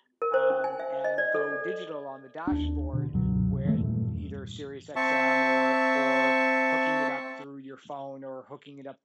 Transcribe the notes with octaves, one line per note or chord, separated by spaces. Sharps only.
A#4
C5
C#4
G#5
E5
D#5
D5
A4
D#2 D4
B2 D3
C#2 G2 B2 F#3
C3
D#3 F3 F#3 A3
E2 G2 A#2 E3
C4 E5 A5 C#6